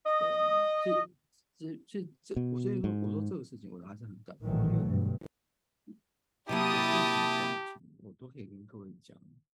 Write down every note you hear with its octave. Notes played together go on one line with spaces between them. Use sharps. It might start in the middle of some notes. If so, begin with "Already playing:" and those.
D#5
B2
G#2
A1 A#2 D#3 E3 F#3 A3
D2 G2 B2
C3 F#3 A#3 E4 G4 A5 D#6